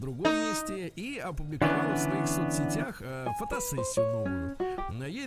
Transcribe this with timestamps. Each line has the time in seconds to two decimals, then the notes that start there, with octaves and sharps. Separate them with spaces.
0.25 D#4
1.62 D3 E3 B3 C#4 D4
3.26 G#5
3.52 B4
3.78 C5
3.97 C#5
4.25 C#4
4.60 F#4
4.78 G4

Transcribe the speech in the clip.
другом месте, и опубликовала в своих соцсетях э, фотосессию новую. Ей